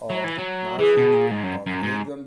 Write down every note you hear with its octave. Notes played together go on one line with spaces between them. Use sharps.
F#3
E3
F#3
E3 G#4
B2
A#2
G#2
F#2
F#2
G#2